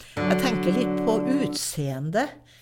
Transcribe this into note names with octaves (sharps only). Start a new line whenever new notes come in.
D3 F#3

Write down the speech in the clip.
jeg tenker litt på utseendet.